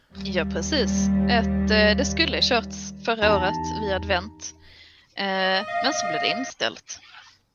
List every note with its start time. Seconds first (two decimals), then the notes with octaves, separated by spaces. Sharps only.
0.12 D#2 G3
3.22 E2 D#4 G4 A5 A#5
5.33 D#5
5.68 F5